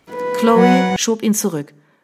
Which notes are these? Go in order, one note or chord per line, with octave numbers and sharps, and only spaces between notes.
B4
F#3 F#5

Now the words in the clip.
Chloe schob ihn zurück.